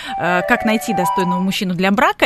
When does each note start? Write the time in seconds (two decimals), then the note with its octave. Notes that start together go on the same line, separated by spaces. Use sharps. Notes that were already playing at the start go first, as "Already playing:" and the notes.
0.08 G5
0.25 E5
0.41 D5
0.56 F#5
0.87 G5
1.02 B5